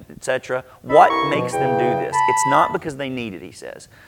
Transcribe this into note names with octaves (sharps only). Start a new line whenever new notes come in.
D#4 A4 B5
C2 G2 E4 A#5 C#6
B2 F3
E2 C#3 G5
A5 B5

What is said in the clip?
etc. What makes them do this? It's not because they need it, he says,